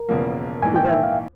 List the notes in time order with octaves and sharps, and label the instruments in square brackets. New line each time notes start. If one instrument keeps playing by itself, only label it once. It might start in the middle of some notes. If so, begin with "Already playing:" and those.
Already playing: [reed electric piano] A#4
[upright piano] E1 E2 C#3 F3 A#3
[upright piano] A#1 G#2 E3 [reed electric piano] G#5
[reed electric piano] G5
E5
F5